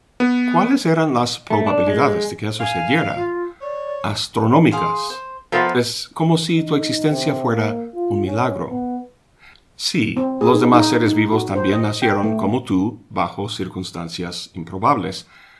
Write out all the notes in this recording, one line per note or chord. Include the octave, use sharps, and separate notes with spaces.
B3
A3
D4
G#3
F5 G#5
F4
C#5 D5
G#4 F5 C6
C5
F3 B3 F4 A#4 E5 B5
D#4
C3
A#3
F4
C#4
B3
C4
G#4
D#4
D#4
D#4
F#4
C5
D#5
G5
A3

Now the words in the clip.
¿Cuáles eran las probabilidades de que eso se? Astronómicas. Es como si tu existencia fuera un milagro. Sí, los demás seres vivos también nacieron como tú bajo circunstancias improbables,